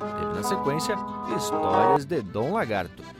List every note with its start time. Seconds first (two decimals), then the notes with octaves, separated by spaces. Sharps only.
0.01 G#3
0.44 B3
1.30 G#3
1.52 D#3
1.73 F#3